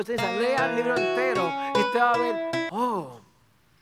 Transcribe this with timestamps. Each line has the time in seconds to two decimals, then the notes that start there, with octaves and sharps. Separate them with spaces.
0.18 A#3
0.58 E3
0.96 F#4
1.35 C#4
1.75 B4
2.14 E4
2.53 E4